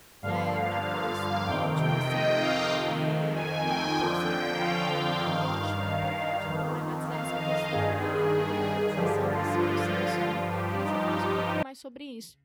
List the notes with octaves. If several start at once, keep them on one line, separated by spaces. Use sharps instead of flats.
G2 D3 F3 F5
F5
F2 C3 D#3 G5
G5
D#5
F5
F2 D#3
G#5
G5
F2 D3 F3 G5
F5
G2 D#3
F2 D#3
F5
D#5
G2 D#3 G#4
G2 D3 F3 G4
F4
G2 F3 F4
G4
D#4